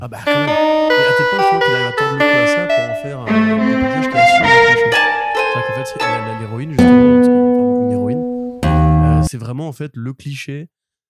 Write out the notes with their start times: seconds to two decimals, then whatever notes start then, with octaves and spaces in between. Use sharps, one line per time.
0.26 D4
0.47 D#4
0.90 B4
1.38 G4
1.61 B4
1.98 A4
2.20 D4
2.70 E5
3.26 A3
3.60 C4
4.15 F5
4.44 A#4
4.92 D5 G#5 A5
5.35 A4 C5 G#5
6.00 C#5 E5 A5
6.79 B3
8.63 D#2